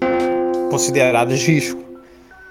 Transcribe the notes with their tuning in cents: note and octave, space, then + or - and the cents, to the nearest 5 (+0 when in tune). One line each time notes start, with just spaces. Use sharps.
C4 -10 F4 +0